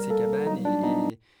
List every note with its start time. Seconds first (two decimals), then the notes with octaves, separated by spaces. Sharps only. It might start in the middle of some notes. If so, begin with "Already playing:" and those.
Already playing: G3 A#4
0.10 A#3 A4
0.46 F#3 D#4
0.65 D4
0.83 B3 D#4